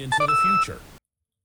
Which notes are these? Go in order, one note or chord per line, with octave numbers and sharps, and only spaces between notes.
A5
D5
E6